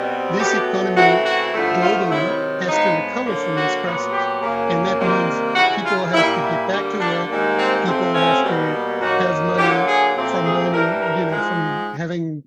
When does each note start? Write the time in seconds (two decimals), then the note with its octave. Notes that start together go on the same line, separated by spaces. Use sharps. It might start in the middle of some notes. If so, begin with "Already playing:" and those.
Already playing: B2 G3 C4
0.39 B2 F#3 A3 G4
0.96 C#3 E3 A3 C4 F#4
1.25 F#4
1.54 G2 D3 F3 A3
1.82 F4
2.11 C3 D#3 F#3 E4
2.68 A2 F3 G#3 B3 D#4
3.26 D3 F#3 A#3
3.55 F#4
3.84 A#2 F#3 B3
4.12 G4
4.41 F#2 C#3 F#3 A#3
4.99 C3 D#3 G3 A#3
5.55 C#3 E3 G3 F#4
5.85 F4
6.13 A#2 G3 A#3 E4
6.42 E4
6.71 D3 G3 A#3
6.99 D4
7.28 G#2 D#3 G3 A#3
7.58 C4
7.86 C3 F3 A3 C4
8.14 C#4
8.43 B2 G3 A#3
9.00 F#2 D#3 F#3 A#3 F#4
9.58 D3 F#3 A#3 G4
9.87 G#4
10.16 A#2 F3 A3 C4
10.44 G#4
10.73 G2 E3 G3 A#4
11.02 A#4
11.30 G#2 F3 G#3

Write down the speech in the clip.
this economy globally has to recover from this crisis. And that means people have to get back to work, people have to have money from earning, you know, from having